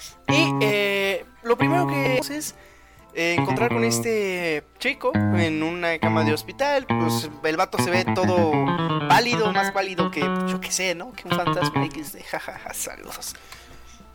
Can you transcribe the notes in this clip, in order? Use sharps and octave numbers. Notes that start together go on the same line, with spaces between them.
C#3
C#3
C#3
C3
B2
A#2
G#2
A2
A#2
B2
A#2
A2
G#2
G#2
C#3
F3
E3
D#3
D3
C#3
E3
F#3
G3
F#3
F#3
F3
D#3
D3
C#3